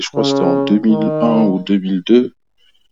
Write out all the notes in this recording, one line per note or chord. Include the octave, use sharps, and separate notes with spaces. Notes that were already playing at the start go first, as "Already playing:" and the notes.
C#3
D#3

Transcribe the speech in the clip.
je crois c'était en 2001 ou 2002.